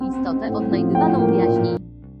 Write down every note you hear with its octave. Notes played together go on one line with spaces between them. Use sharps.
C4
C4
A2
F3
A2 G5
A#3
A#2